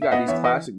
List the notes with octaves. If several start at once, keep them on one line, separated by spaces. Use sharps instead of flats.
E5
B3 D#5 F#5
E3 C#5 E5
B4 D#5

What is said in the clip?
got these classic